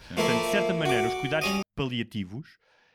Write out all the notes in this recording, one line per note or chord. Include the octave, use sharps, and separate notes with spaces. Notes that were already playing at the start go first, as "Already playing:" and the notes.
F3 A3 A#3 E4 A#4 E5
F#4 D6
G3 C#4 D#5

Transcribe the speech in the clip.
Portanto, de certa maneira, os cuidados paliativos